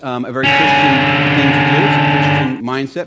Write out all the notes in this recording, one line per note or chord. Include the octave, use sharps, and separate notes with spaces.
D3 C#4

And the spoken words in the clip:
um, a very Christian thing to do. It's a Christian mindset